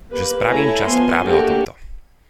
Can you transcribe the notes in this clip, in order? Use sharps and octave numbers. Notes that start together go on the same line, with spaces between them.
A#3 G4 B4
A3 E4 C#5 G#5 A#5
F3 B3 G#5 C6
A3 A#3 D4 F#4 G4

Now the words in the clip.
že spravím časť práve o tomto.